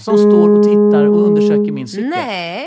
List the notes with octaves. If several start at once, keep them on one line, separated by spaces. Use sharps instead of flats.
G#3 G#4